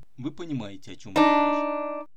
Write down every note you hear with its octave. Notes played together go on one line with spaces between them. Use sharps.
D4 D#4